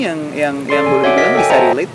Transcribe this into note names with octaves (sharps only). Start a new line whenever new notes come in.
A4 D5 C6 C7
D5 G#5
F#4 C#5 E5 F#5 D6 D7
A#4 D#5 B6
A4 C#5 G5 G#5
C5 D#5 E5 F#5 A5 A#5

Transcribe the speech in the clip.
yang yang yang boleh dibilang bisa relate